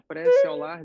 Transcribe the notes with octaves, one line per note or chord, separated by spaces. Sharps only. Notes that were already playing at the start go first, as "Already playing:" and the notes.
B4
C#5